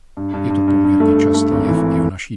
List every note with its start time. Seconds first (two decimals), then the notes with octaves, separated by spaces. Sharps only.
0.17 G2
0.34 G2
0.50 G2
0.68 G2
0.85 G2
1.00 A3
1.17 G2
1.34 A3
1.51 G#1
1.68 E3